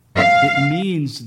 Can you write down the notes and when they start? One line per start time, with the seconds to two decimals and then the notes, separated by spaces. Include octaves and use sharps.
0.17 F5